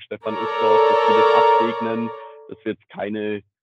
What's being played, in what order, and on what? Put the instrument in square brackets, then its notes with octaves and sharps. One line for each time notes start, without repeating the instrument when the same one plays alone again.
[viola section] A4 A#4 C#5 D5 A#5